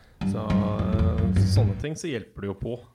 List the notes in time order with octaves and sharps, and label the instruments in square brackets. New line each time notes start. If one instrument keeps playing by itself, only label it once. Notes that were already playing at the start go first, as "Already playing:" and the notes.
[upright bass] G2
G2
F#2
F#2
E2
F#2
G2
A2